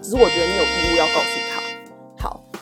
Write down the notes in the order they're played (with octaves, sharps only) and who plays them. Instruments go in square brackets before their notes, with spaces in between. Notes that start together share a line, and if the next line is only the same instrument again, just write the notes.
[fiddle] A#4 F5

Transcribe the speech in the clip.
只是我觉得你有义务要告诉他。好，